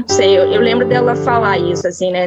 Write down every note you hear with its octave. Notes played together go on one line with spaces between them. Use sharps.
G2 G4
F3
D3
G2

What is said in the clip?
Não sei, eu, eu lembro dela falar isso, assim, né?